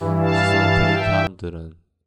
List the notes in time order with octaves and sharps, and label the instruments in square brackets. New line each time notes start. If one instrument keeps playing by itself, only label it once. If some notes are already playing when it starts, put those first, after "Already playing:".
Already playing: [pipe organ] G2 E3
F5 A5
G2 E3 E5 G5